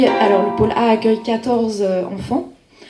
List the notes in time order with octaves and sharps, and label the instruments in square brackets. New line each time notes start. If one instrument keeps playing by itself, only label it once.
[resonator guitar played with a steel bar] A#3 E4 G4 C5 G5 A#5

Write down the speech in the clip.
alors le pôle A accueille 14 euh, enfants.